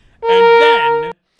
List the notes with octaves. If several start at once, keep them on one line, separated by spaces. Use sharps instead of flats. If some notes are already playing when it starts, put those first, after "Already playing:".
A#4